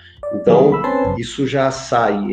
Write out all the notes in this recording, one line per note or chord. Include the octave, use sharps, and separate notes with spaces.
D5
D#3 F#3 G3 A#3 B3 G#4
B5 E6
C4 C#4 B4 G#5 A5 C6
G1 F#2 C#3